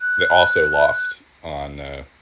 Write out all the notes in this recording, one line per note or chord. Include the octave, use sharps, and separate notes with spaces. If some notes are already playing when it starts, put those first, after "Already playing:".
Already playing: F#6